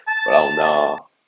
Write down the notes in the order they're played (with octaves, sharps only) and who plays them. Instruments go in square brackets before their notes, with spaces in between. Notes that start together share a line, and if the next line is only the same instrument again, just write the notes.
[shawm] A5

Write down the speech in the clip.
voilà, on a